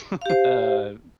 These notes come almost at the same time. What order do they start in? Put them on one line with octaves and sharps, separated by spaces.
F5 G4 C5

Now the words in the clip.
uh,